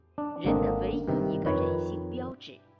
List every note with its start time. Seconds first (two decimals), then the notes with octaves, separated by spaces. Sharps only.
0.18 D4
0.45 G#1 D3 A#3 C4 D4 D#5
1.08 G2 C3 D#3
1.45 F2 D#3 B4 C#5